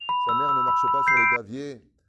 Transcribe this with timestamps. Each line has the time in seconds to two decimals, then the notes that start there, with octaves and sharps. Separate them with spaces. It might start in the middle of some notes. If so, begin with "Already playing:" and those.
Already playing: F7
0.09 B5
0.29 E6
0.49 E6
0.68 B5
0.88 B5
1.07 G6 C7
1.17 D7